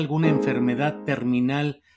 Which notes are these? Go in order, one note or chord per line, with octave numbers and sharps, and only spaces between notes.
G#3 A#3 C4 D#4 G#4 A4